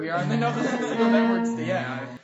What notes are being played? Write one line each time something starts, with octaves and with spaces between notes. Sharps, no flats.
D3
B3
A#3
B2